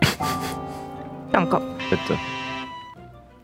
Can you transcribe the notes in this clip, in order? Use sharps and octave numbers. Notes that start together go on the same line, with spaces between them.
G1 F2 C#4 G4 F#5 A5 D6
C4 D#6
C4 G4 B5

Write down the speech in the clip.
Danke. Bitte.